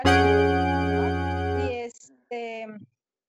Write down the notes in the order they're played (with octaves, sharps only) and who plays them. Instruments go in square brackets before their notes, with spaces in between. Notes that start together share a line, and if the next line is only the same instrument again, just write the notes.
[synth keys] F2 C#4 G#4 F#5 G6 D7